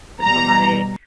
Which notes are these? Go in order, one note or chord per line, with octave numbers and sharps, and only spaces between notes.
B2 G3 A#5